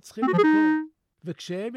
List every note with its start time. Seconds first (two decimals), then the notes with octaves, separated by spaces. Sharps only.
0.22 C4
0.28 F#4
0.33 F3
0.38 G#4
0.44 D#4